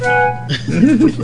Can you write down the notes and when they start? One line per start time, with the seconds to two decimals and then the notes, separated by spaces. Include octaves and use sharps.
0.01 B4
0.04 F#5
0.08 G#5